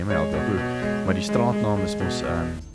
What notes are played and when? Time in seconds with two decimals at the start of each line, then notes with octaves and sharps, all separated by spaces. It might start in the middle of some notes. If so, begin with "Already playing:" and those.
0.10 G#3 C#5
0.34 B2
0.57 B2
0.82 G#3
1.05 G#3
1.29 G#3
1.52 G#3
1.76 G#3
2.00 B2
2.24 B2